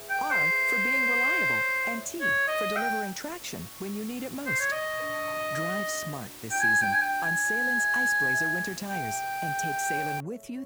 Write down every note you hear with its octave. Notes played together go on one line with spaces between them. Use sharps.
G5
C5
C#5
D#5
G5
C5
C#5
D#5
G5
G#5
G5
G#5
G5
G#5
G5